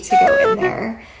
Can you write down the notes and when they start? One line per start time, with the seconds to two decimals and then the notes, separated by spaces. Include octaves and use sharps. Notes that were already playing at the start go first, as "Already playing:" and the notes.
0.11 F#5
0.27 C#5
0.44 A4
0.61 F#4